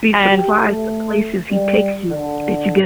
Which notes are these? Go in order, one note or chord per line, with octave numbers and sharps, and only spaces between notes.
G4
A3
G3
D3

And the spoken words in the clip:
be And- surprised the places he takes you that you get